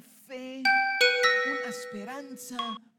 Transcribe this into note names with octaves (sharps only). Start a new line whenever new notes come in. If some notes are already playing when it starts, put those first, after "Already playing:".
G5 G6
B4 F#6 C#7 D#7
E6 A#6 B6
C#6